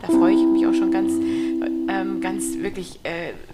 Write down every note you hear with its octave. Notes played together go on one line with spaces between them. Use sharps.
C4 E4